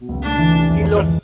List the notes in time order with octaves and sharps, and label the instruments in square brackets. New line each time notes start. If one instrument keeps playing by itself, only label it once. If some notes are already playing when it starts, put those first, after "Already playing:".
Already playing: [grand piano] B2
C#2
[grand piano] A3 [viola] D4
[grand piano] E3
C3
F2
G#3
E3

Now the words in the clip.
Y O los, sea-